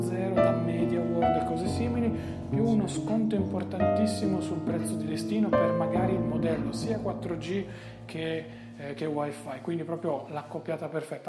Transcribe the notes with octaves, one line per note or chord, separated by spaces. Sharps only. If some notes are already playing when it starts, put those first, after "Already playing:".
Already playing: A#2 G3
A#2 D5 E5
A#2
E2 E5 F#5
F#1
E2
C#3
D#3
G2
G2 D#5 F5
D#3
A2
E3
A2 C5 D5
A#1
A1
A1